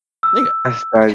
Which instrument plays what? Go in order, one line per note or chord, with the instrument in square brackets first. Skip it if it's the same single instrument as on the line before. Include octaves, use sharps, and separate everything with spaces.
[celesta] E6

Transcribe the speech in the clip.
Astaga.